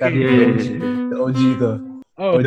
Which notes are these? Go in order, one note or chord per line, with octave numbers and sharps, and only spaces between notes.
B3
B3
C4